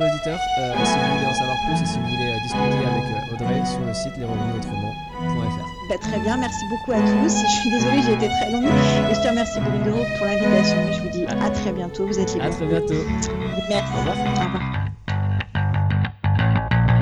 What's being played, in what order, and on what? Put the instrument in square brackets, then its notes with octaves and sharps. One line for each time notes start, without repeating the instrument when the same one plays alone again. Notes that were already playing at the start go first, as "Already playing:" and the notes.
Already playing: [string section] E5
F#5
A2 F#3 B3 G#5
F#2 E3 A3
G#5
C#2 B2 G#3 B3 G#5
C#2 B2 F#3 B3 F#5
E5
D#2 D#3 F#3 B3 F#5
G#5
F#2 E3 B3 B5
F#2 D#3 A3 A5
A2 G#3 B3 A5
G#5
B2 A3
F#5
E2 C#3 G#3 B3 E5
C#2 B2 G#3
D#5
G#2 E3 G#3 B3
D#2 C#3 G#3 B3 C#5
A4
A2 F#3 B3
G#4
A2 F#3 A3 A4
E5
C#2 B2 G#3 B3 F#5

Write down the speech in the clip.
auditeurs, si vous voulez en savoir plus et si vous voulez discuter avec Audrey sur le site Les Revenus Autrement, bah, très bien, merci beaucoup à tous. Je suis désolée, j'ai été très longue et je te remercie Bruno pour l'invitation et je vous dis ah. à très bientôt. Vous êtes les bienvenus. À très bientôt. Merci. Au revoir. Au revoir.